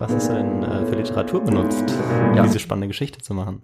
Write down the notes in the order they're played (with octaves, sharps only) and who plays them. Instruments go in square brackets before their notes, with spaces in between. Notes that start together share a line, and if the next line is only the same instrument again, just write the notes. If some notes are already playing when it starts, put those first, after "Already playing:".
Already playing: [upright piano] A2
[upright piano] A#2 [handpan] B3 D#4 G#4 B4
[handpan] B3 E4 A4 C#5
[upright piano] G#2 [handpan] B3 E4 A4 C#5
[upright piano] C3
B2
A#2
[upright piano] A2 [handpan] D#3 G3 A#3